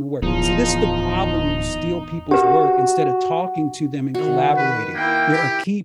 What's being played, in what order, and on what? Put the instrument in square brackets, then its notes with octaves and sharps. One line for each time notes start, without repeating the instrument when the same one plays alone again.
[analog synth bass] D1 [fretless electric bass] E2 [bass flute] F3 [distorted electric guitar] D#4
[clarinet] F#4 [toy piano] G4 B4 [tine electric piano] F#5
[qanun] D#3 F#4
[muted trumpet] B4
[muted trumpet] A#3 [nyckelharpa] E4 G5
[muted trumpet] G4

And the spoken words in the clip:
the work. See, this is the problem when you steal people's work instead of talking to them and collaborating. There are key